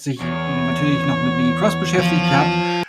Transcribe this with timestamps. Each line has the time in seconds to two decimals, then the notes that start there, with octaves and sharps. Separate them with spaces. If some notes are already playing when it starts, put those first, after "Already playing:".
0.21 E2 C#5
1.99 F3 F4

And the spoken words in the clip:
sich natürlich noch mit Nikki Cross beschäftigt gehabt.